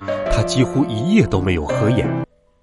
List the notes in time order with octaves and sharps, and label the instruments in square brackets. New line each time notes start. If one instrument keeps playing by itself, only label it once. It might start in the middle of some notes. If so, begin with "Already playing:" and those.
Already playing: [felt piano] G2
C#5 D#5
F3 D5 E5
F3
F3
D3
C3 C5 D5
E3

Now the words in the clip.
他几乎一夜都没有合眼。